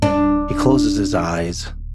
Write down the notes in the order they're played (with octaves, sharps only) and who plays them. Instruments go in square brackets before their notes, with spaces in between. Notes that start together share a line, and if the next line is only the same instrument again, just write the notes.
[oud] D4